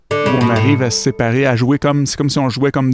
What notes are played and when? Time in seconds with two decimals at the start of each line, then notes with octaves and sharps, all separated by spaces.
0.11 D3
0.26 C#3
0.41 B2
0.56 A2